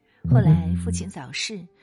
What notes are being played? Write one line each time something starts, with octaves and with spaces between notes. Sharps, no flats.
E2
B2
F2
D#3
F2